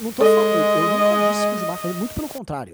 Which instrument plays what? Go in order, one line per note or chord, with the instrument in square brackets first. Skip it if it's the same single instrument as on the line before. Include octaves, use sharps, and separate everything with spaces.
[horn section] G#3 [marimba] A4 [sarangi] D#5